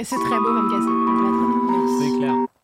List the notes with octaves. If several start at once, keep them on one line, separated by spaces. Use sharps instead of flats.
B5
A#3 E4 G4 C#6
D#6
A#3 E4 G4 E6
A#3 E4 G4 D#6
C#6
A#3 E4 G4 B5
B3 G4
B3 G4 A#5
B3 G4
B3 A#5